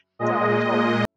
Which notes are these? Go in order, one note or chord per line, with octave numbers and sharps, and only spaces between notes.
A#2 G#3 D#5
A#2 G#3